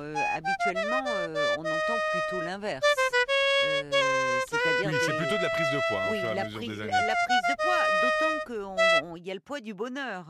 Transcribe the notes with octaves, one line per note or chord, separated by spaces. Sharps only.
G#5
G5
F5
E5
D5
D#5
D5
D5
D#5
D5
C5
B4
C#5
C#5
C5
A#4
B4
B4
D#5
E5
F#5
F5
F#5
F5
F#5
F5
D#5
E5